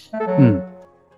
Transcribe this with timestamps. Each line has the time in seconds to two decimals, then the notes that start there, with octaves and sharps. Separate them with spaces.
0.13 A3
0.20 A4
0.27 F#3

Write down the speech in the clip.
うん。